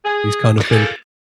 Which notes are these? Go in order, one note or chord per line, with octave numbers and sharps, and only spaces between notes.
G#4
F3 A#3 G#4 A4